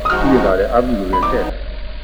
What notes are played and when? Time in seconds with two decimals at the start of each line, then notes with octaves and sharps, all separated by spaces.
0.05 D#6
0.10 F3 G#3 D#4 F#4 F6
1.13 B5
1.23 F3 B3 D#4 D6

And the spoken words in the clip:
ကိလေသာတွေအပုလိုတွေဆက်